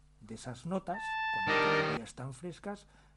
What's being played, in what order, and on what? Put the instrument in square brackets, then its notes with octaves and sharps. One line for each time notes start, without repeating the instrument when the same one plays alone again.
[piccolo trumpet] A5
[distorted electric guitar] D#3 G3 [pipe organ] D4 A#4 D#5